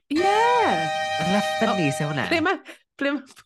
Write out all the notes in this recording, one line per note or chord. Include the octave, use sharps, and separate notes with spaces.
D#5 G5